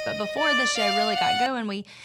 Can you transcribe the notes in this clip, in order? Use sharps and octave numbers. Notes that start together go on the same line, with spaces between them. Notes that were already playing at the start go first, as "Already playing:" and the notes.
Already playing: D#5
D5
F5
F#5